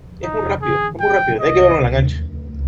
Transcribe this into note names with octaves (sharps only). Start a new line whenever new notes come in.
D#4
G#4
G5
D#5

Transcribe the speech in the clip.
es muy rápido, es muy rápido, tenés que verlo en la cancha.